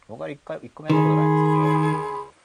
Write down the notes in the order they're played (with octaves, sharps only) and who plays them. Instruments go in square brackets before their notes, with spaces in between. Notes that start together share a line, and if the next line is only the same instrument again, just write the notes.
[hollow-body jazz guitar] D#3 [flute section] G#4 B5 C6